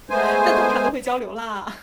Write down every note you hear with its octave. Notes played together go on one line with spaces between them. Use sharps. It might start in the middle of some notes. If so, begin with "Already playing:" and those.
G#3 A3 B3 C5 G#5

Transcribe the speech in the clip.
但通常都会交流啦。